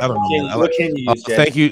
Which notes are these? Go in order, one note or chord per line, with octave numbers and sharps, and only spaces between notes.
G#5
B4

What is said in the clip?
I don't know. Can, what can you use, uh, thank you.